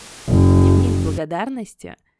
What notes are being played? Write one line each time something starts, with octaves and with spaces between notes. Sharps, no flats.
F#1